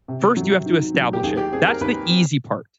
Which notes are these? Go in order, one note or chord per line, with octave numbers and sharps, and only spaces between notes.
C3
F#3
D#3
F#3
G4
D#2 G#4
G4
C4 G#4
A#4
D#2 B4
C4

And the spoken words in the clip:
first you have to establish it. That's the easy part.